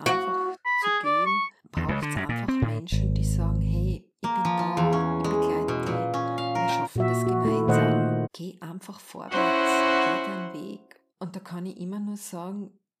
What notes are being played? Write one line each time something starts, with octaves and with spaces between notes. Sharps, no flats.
F#4
B5
G#4
D5
C#6
E2
C#2
D3
F#2
A#2
C4
A2
G#1
A#3
F3
F4
E2
C#4
G#3
B2
A#2
C#4
F5
A#4
G5
A#2 F#4 E5
F#4
A3 E4
A#2 D#3 A3 C5 D#5 F#5
C#4 E4 F#4 C5 F#5